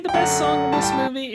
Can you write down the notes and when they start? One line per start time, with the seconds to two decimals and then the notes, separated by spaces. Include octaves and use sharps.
0.09 G5
0.14 F#2 D3 F#3 A3 F#5
0.43 F#5
0.72 A2 G3 A5
0.83 G5
0.92 A5